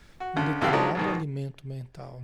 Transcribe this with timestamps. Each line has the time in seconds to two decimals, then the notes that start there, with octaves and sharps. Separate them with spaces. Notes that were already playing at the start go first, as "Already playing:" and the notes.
0.20 F#4
0.36 D2 C#3
0.61 B1 F2 E4 F#4 G4 F5
0.73 F3 F#3 G#3 D4 D#4
0.95 G#2 B2 D#3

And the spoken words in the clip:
um determinado alimento mental.